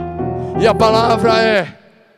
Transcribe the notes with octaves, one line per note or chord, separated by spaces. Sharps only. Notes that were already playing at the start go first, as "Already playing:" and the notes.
Already playing: E2 F4
B2 F#3 F#4
E2 G4
A4
B2 F#3
G4
F#2 F#4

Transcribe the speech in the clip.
E a palavra é: